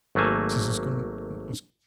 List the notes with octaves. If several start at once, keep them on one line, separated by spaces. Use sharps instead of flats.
G#1 F#3 A3 A#3 G#5 A5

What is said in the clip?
soos ons kon ons